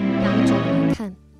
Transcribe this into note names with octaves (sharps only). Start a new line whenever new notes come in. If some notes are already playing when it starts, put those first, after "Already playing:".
Already playing: A#2 G3 C4 E4
C#5 D#5
E3 A3 C#4